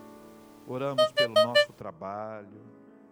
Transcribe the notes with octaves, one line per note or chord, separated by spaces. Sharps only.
D#5
D5
D#5
D5